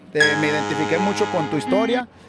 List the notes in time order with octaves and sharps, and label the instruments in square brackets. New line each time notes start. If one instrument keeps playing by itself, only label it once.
[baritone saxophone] G#2 [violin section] G#4 [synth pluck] G#6
[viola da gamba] C4